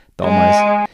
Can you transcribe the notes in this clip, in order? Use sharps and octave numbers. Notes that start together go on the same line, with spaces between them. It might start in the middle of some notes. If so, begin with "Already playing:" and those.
G#3